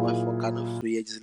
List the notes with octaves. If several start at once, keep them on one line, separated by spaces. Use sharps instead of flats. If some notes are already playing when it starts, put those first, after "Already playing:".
Already playing: A#2 F#3 A#3 E4 G#4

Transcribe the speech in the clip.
vai focar no Free.